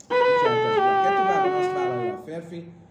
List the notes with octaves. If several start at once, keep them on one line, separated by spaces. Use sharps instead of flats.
B4
A4
G4
F#4